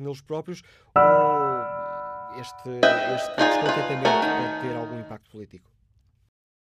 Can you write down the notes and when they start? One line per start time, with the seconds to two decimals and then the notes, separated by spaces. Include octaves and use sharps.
0.96 D5 F#5 B5 E6 F6
2.83 B4 D#5 E5 G5
3.38 D4 D#4 F4 G#4
3.66 F4 B4
4.05 A3 F#4 G#4 A#4
4.22 D#3